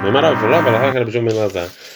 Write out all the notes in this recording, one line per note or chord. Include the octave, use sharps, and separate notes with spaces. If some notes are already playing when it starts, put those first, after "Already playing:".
Already playing: A2 G3 C4
D#4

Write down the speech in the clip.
Vemarav, falava, Rabbi Shimon Ben Lazar.